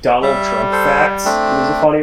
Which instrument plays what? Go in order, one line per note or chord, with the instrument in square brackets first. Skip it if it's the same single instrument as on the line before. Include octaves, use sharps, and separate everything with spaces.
[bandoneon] G3 [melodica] E5
[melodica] A4 C5
A3 C4 D4